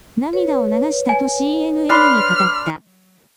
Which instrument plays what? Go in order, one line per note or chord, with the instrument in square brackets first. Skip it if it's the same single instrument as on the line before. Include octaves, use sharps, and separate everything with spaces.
[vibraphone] B4 C#5
[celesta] G#5
[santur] D4 B5 C6 [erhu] F6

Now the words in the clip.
涙を流したと CNN に語った。